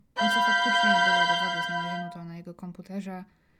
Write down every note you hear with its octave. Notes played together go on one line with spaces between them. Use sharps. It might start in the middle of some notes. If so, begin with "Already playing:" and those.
F5 B5 G6